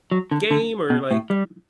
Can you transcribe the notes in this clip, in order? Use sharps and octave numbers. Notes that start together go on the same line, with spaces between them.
F#3
D3
D3
B2
A2
G3